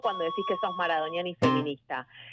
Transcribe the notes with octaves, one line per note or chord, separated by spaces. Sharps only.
C#6
C3 C6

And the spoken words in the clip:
Cuando decís que sos maradoniana y feminista.